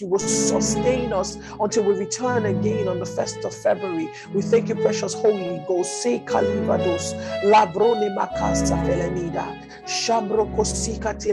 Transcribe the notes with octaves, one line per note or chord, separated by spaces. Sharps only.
C#2 C#3 E3 A3 A4
G#4
A4
A1 G#2 F#3 B4
B4
A4
G#4
G#2 E3 G#3
A4
C#5
G#4
F#2 E3 A3 B4
C#5
E5
F#5
C#2 C#3 E3 B3 E5
A4
G#4
F#4
C#2 B2 F#3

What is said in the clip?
you will sustain us until we return again on the 1st of February. We thank you, precious Holy Ghost. Se Kalivados, Labrone Makasa Felenida, Shambro Kosika